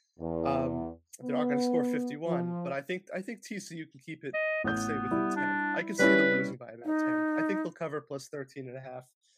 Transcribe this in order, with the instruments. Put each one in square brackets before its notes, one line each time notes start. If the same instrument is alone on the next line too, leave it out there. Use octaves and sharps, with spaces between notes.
[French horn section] E2
B3
F3
[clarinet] D#5
[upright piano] A1 G6 [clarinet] B3
[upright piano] G3 E4
[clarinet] D4
[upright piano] G3 C#4 E4 [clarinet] B4
[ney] D#4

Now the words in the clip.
Um, they're not going to score 51, but I think I think TCU can keep it. Let's say within 10. I could see them losing by about 10. I think they'll cover plus 13 and a half.